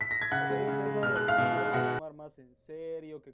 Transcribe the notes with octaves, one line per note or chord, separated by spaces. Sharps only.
B6
A#6
G#6
C#3 F#5 F#6
G#3
C#3
G#3
B2 F6
G#3 F#6
F5 F6
B2
G#3
B2 F#4 F#5